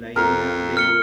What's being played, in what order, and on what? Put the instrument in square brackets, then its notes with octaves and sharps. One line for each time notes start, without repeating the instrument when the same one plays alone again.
[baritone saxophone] F2 [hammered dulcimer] A#4
[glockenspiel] F6 C#7 G7